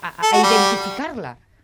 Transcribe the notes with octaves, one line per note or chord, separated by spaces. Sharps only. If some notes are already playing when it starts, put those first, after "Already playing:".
A4
F#4
G3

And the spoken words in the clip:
a, a identificarla.